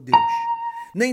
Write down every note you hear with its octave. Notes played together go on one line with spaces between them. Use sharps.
A#5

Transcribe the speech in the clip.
Deus nem